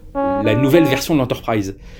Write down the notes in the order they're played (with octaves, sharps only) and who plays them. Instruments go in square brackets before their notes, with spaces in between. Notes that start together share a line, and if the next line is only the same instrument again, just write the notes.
[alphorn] C#4
D4
C#4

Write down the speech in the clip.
la nouvelle version de l'Enterprise,